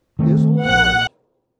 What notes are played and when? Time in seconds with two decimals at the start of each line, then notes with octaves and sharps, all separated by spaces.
0.19 D#3 A3 C4
0.65 A#1 A#3 F#5